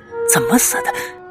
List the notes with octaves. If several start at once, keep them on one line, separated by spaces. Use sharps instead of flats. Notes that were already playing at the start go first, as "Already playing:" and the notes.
A#4
B4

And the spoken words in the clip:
怎么死的？